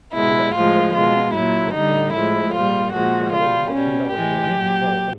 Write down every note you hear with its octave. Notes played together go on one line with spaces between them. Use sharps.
B2 G#3 E4
A2 F3 G#3 F4
B2 G#3 F4
A#2 F#3 E4
D3 G3 D#4
A2 F3 G#3 E4
A#2 G3 F4
A#2 F3 G#3 F#4
B2 G3 F4
B2 G3 C#4
A2 E3 G#3 G4
A#2 F#3